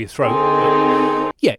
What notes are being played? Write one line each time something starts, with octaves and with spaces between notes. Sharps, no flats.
D3 C4 D#4 G#4 A#4 G5 C6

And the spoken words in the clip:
your throat, but yeah,